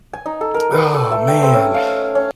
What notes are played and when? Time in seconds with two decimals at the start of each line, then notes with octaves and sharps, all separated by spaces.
0.13 G#5
0.26 D#4
0.41 A4
0.54 A#4
0.72 B4
0.94 A4
1.12 A3
1.28 G5
1.43 C4
1.54 C#4
1.74 F5
2.15 C#4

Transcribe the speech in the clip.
Oh man,